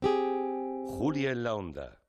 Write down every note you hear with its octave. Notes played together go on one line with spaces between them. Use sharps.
C4 G4 G#4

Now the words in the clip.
Julia en la onda.